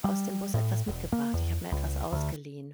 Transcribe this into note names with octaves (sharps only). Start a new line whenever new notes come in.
G3
A2
E1
A#3
E2
C#2
D2